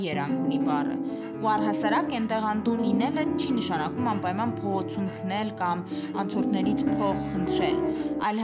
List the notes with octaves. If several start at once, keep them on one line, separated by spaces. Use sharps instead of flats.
C#3 F#3
C4
A3
C#4
E3 D4
E3
A3
C#3
C4 D#4
A3 D4
F2
F#3
F2
A#3
A3 B3
C4
C#4
D3 D4
D4
E4
F2 F4
E4
F#3
D3
A2
A2
A2 F4
D#4
A3 E4
A3
A3
A3
F#3
D#3 D4
G#3
B3
D#3 C4
C#2 C#4
C#4
C#2 D4
C#2
D#3
F#4
D#3 F4
E4
A3 D#4
D4
C4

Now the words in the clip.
երանգ ունի բառը, ու առհասարակ այնտեղ անտուն լինելը չի նշանակում անպայման փողոցում քնել կամ անցորդներից փող խնդրել, այլ